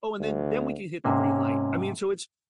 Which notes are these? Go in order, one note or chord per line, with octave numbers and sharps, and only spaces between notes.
D2
G#2 C3 A#3 C#4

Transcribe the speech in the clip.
Oh, and then, then we can hit the green light. I mean, so it's,